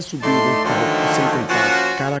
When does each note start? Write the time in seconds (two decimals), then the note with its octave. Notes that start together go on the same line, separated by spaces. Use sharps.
0.21 A2 A3 D#4 D5 A5 C6
0.64 D3 D#3 F3 F#3 G#3 A3
1.50 F3 A#3 C#4 F#4